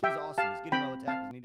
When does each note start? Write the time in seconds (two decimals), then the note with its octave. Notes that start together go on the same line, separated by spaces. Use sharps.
0.03 G4 E5 G5
0.38 G4 F5 A5
0.72 C4 G5 B5
1.08 C4 F5 A5